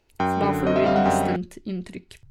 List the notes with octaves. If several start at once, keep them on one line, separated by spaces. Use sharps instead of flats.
F#2 G5
D3
C4 D#5
E5
G3 F5
F#5
F#2 G5